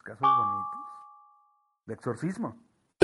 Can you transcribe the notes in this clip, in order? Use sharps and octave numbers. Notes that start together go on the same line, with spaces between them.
G#5 C#6 D6